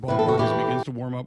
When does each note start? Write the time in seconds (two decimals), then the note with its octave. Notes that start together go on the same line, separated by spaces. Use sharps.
0.08 A2 E3 B4
0.19 A4
0.28 F#4
0.38 A2 E3 G4